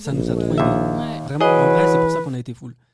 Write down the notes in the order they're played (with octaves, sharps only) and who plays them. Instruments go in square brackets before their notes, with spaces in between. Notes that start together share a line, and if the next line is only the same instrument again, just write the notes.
[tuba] A#1
[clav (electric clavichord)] D#2 E5
[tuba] E3 [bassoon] F#3 [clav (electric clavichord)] G#4 D#5 [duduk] B4